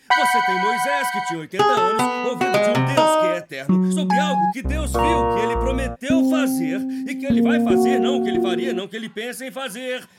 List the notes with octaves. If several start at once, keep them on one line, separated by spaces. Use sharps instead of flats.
F#5 B5 G6 C#7
G#4
A4
B3
F#4
G#3
C3
D#4
F#3
G#5
C2
A#2 A#5 C#6
A#1
C4
A#3
F#4
F4